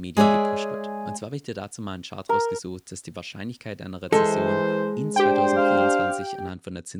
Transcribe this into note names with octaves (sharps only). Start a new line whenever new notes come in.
G#3 G#4 C#5 D5 E5
A#4
E3 G#3 A4 C5
D4 G4 C5 G5
F5